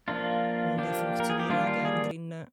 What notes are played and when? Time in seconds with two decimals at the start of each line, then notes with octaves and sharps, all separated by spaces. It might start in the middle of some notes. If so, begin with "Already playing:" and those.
0.08 F3 A#3 D4 F4
0.78 F3 A#3 D4 G4
1.20 A#4
1.30 G#4
1.39 G4
1.49 D#3 G3 A#3 D4 F4
1.67 F4
1.85 G#4